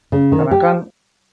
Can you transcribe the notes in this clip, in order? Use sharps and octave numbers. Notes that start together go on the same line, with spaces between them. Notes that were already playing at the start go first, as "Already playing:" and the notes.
C#3
D#3
G4